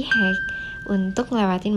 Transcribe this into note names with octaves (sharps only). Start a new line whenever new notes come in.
G6